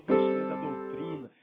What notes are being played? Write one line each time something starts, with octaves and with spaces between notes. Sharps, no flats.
G3 C4 A4